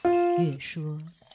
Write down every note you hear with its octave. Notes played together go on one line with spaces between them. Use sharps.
F4